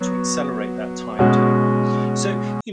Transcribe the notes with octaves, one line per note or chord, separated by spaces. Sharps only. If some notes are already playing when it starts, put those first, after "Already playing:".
Already playing: F#3 B3 F#4
B2 G#3 C#4 F#4